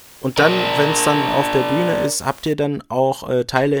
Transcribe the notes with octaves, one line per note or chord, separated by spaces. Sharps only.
D4 A#4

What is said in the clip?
und dann, wenn es dann auf der Bühne ist, habt ihr dann auch äh, Teile,